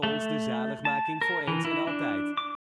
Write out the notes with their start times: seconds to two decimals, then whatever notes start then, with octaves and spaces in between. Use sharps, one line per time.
0.03 A3
0.85 A5
1.21 A#4
1.48 E3
1.65 E4
1.87 D4
2.37 D6